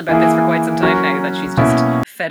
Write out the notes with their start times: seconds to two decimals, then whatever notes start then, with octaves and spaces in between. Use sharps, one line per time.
0.09 E3 A#3 E4 G#4
0.82 F#3 C#4 F#4 A#4
1.57 B2 A#3 C#4 E4